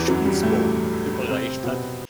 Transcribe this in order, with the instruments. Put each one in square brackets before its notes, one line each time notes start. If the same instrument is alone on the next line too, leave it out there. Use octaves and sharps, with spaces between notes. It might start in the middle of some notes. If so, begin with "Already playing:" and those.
Already playing: [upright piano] E2 E3
F#2 F#3
G2 G3
A2 A3
C3 C4
B2 B3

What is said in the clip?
Spitzbuben überreicht hat,